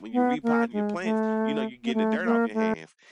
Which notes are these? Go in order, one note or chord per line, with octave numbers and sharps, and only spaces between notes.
B3
A#3
G#3
A3
A#3
A3
A#3
A3